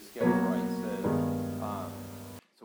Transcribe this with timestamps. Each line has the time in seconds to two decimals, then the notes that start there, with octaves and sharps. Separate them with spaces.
0.20 B2 F#3 A#3 B4 C#5
1.04 G2 D#3 G#3 B3